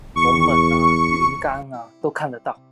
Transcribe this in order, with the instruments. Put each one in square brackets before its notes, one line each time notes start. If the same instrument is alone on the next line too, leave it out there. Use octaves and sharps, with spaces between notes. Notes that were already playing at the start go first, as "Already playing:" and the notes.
[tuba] E2 [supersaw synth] C#6